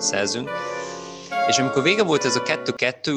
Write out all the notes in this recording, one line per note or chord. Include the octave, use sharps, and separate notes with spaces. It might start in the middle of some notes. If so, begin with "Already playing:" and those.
Already playing: C#3 F3 A3 D4
F#2 C#3 F3 B4 D5
A2 G#3 C#4 C#5 F5
B2 A3 C#4 B4 D5